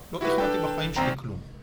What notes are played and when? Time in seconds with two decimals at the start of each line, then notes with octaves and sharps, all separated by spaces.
0.21 E4 F#4 G4 B4
0.38 D4 A4 B4 G5
0.96 G#1 C4 C5 G5 A#5